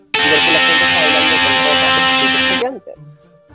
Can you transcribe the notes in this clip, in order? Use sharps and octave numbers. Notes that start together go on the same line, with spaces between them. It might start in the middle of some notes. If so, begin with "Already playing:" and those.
C4 A4